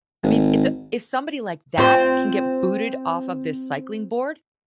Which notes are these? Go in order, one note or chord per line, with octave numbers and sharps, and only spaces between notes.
G#1
C4 F4 C5